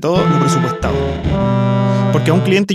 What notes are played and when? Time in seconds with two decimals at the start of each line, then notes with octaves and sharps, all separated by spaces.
0.16 E3 F3 A4
0.82 D#2 C#3 F#3
1.24 A1 D#2 D3 G3
1.40 B2
2.25 D3